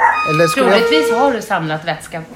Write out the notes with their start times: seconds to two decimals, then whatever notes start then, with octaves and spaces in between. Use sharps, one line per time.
0.13 D#6
0.65 A#4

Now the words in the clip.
Eller skulle jag, Troligtvis har du samlat vätska.